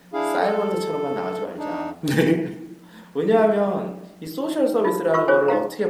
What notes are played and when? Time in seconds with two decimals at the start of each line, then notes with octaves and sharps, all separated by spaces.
0.14 D4 E4 G#4 F5
0.39 A4
1.58 D4 D#4
4.84 D#4 F4
5.14 F4 C#6 E6
5.28 F4 G#4 C5 C#5 G#5
5.48 D#4 G4 F5 A#5